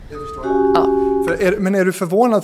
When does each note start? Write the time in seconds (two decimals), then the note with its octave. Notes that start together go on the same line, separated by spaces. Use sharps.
0.10 A4 D#6
0.43 C#4 F#4 G4 G#5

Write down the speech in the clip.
det förstår jag. Ja. För är, men är du förvånad?